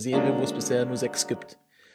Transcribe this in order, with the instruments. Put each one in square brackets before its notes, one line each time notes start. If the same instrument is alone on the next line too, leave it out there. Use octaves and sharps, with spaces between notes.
[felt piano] D3 F#3 G#3 A#3 C#4 D4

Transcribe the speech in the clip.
Serie, wo es bisher nur sechs gibt.